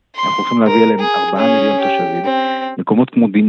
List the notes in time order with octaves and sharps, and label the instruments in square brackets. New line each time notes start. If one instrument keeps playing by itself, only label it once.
[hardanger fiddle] C6
A#4
G#4
C#4 G#4
G4
C4